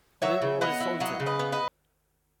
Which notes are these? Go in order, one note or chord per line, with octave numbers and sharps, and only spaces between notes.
F#3 C#5 E5
C#3
B3 D#5 F#5
E4
F#3 D#5 F#5
C#3
B4 D#5
B3
B4 D#5